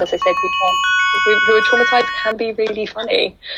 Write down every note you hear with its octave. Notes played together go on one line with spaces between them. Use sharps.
F#7
C#6
C#6
F#7
F#7
F#6
C#7
C#7
C#7
C#7
F#6
A#6
F#6
A#6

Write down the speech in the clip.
As I said, people who are traumatized can be really funny